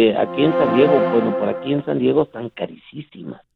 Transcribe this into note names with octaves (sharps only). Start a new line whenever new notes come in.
F3 C4 F4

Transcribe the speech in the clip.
aquí en San Diego, bueno, por aquí en San Diego están carísimas.